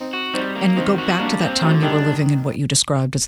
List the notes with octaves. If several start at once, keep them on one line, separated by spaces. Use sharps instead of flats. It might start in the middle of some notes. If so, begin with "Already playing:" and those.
Already playing: C4 D#4
F#4
G3 C4 D#4
A#3
D#3 C4 D#4
F#4
G3 A#3 D4
C4
D3 F#3 A3
D#3 G3 D4